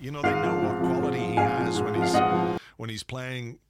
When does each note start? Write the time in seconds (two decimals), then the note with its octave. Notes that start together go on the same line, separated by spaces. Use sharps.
0.23 G#2 F5
0.43 F3
0.62 G#2
0.81 F3
0.99 G#2
1.19 F3
1.37 G#2 F5 G#5
1.57 F3
1.75 G#2
1.95 F3
2.02 F5
2.13 G#2 D#5 F#5
2.32 F3